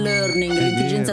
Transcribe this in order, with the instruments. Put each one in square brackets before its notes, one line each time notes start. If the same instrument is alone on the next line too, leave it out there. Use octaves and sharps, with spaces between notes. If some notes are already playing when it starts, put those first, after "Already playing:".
[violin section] C#7
F#5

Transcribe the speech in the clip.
learning, l'intelligenza